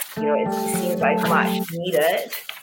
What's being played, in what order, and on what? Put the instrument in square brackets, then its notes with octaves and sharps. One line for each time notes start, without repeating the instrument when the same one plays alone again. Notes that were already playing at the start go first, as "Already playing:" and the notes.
[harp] A3
G3
F#3
A3
G3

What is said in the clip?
you know it, it seems like much needed